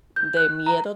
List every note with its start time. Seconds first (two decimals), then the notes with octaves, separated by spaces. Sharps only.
0.16 G6
0.37 F#6
0.66 A#5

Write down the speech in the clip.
de miedo